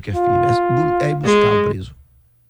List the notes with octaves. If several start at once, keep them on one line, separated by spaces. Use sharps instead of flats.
F4
G#3